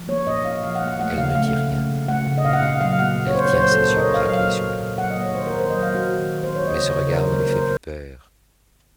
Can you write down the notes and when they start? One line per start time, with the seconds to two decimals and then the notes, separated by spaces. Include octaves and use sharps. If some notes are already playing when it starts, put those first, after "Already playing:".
Already playing: F3
0.08 A#3 C#5
0.27 A#2 D#5
0.45 A#2 F5
0.63 F3 F5
0.75 F#5
0.81 A#3
0.87 F#5
0.99 A3 F#5
1.18 C#3 F5
1.35 A3 F5
1.54 C#3
1.72 A3
1.90 C#3
2.08 A3 F#5
2.26 C#3
2.38 D#5
2.45 A#2 F5
2.53 F#5
2.62 A#2 F5
2.81 F#3 F5
2.98 A#3 F#5
3.17 A#2
3.27 C#5
3.35 A#2 C5
3.45 C#5
3.53 F#3 C5
3.71 A#3 A4
3.89 A#2 A#4
3.96 D#5
4.01 C#5
4.07 A#2
4.14 F5
4.26 F#3 F5
4.45 A#3
4.62 A#2
4.80 A#2
4.98 F#3 F#5
5.10 D#5
5.17 A#3
5.23 C#5
5.35 D#3 C5
5.47 A#4
5.53 D#3
5.59 C5
5.70 F#3 D#5
5.83 F5
5.89 A#3
5.95 F#4
6.07 D#3
6.25 D#3
6.43 F#3 C5
6.56 C#5
6.61 A#3
6.67 D#5
6.79 C#3 C#5
6.98 C#3
7.07 A#4
7.15 F#3 C5
7.28 A#4
7.34 A#3
7.40 A#4
7.52 C#3 C5